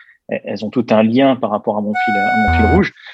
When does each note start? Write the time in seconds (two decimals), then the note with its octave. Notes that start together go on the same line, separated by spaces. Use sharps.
1.95 F#5
2.48 E2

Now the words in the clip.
eh, elles ont tout un lien par rapport à mon fil, à mon fil rouge.